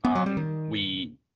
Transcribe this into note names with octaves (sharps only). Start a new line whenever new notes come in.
B3
F#3
G3
D#3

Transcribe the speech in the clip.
Um, we,